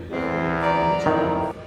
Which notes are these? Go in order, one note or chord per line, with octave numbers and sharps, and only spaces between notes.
E2 C4
D5 A#5
F2 D#3 E4